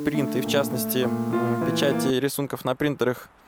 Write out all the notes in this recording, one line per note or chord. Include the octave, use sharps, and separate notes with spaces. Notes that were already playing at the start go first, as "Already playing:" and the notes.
Already playing: D3
A3
A#2
A3
A#2
F4
E3
A#3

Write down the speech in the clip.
Print и, в частности, печати рисунков на принтерах